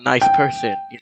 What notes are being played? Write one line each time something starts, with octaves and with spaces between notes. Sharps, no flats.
G5